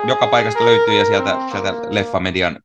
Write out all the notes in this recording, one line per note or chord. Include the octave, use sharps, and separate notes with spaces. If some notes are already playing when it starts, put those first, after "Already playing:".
Already playing: G#4
A#4
A#4
C4
A#3